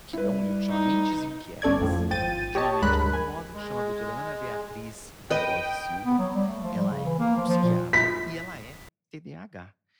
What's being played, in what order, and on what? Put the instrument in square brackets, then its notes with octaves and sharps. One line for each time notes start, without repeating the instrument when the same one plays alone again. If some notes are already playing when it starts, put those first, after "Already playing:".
[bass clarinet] G3 [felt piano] E4 B4
[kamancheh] D#4
[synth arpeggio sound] G1 C#4 A4 D5 G#6
F2 A2 F3
G#1 F3 G5 A6 D#7
G4 C#5 D#5 A5
D2 G2 G#3 A#4 B5 F#6
G#5
[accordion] G#3
[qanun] B4 D#5 [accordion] G5
[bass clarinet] B3
F#3
G3
A3
F3
G3
C#3
E3
A#3
F3
F3
A#2
[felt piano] B6